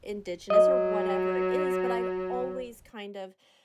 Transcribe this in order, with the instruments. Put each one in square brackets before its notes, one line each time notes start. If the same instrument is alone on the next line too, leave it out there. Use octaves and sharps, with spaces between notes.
[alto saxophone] F#3 [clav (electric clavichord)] D#5